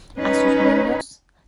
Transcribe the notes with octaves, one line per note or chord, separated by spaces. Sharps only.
C#4 D#4 B4